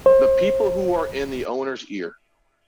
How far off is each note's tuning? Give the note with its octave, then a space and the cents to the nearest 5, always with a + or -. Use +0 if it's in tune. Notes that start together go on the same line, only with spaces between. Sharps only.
C5 +35